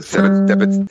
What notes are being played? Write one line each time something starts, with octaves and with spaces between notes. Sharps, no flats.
G3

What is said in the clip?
der, der, der,